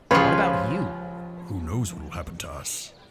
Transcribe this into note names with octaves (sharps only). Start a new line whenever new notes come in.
C#2 F3 F4 G4 G#4 B4 C#5 B5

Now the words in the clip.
what about you Who knows what will happen to us?